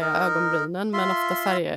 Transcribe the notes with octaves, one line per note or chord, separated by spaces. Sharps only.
D#4 A#4
F4 E5 C6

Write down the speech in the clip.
jag ögonbrynen men ofta färgar